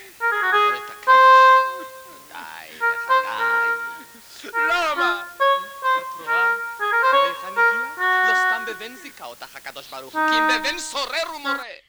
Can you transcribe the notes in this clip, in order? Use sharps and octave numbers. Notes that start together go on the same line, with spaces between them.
A#4
G#4
F#4
G#4
C5
A#4
C5
A#4
A#4
F4
C#5
C5
A#4
G#4
A#4
C5
C#5
A#4
F#4
D#4
C#4